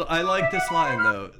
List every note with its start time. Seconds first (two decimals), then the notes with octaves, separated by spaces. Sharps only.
0.16 D6
0.38 E5
0.52 F#5
0.68 B5
0.85 C5
0.97 F6